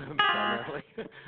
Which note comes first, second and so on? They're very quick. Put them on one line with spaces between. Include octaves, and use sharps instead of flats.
G#4 G4 F4 G#3